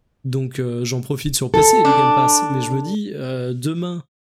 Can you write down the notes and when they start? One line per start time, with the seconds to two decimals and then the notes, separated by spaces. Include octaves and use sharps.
1.54 A4
1.85 D4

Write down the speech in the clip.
donc euh, j'en profite sur PC du Game Pass. Mais je me dis, euh, demain,